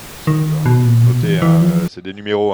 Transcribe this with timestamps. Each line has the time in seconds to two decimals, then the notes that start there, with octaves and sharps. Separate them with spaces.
0.27 D#3
0.66 B2
0.85 A#2
1.04 B2
1.23 E3
1.42 E3
1.61 F3